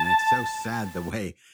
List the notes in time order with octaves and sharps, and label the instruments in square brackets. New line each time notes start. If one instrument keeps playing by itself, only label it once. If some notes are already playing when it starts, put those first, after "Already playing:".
Already playing: [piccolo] A5